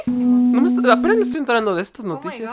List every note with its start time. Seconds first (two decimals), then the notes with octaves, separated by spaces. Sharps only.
0.07 B3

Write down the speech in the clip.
Simón. No me Apenas me estoy enterando de estas Oh my noticias.